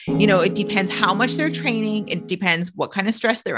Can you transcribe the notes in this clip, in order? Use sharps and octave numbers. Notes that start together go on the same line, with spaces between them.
E3 A3 B3 C#4 G#4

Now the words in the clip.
you know, it depends how much they're training, it depends what kind of stress they're